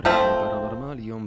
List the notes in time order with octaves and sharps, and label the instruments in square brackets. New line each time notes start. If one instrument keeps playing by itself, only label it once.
[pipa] F3 A3 C4